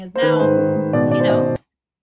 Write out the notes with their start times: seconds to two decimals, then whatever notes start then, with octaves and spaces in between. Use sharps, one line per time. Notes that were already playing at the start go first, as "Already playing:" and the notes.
0.15 C5
0.22 D#3 B4
0.40 G#2 C5
0.57 D#3
0.75 G#2
0.93 B2 D5
1.10 B2 D5
1.20 C5
1.29 B2 D#5